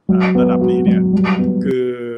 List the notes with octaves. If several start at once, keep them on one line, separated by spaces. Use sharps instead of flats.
F#3
B3
F#4
F#3
G3
B3